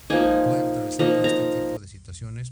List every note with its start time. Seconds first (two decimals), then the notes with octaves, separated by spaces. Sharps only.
0.10 F3 A#3 D#4 G#5
0.99 F3 A#3 D#4 A#5
1.24 A#5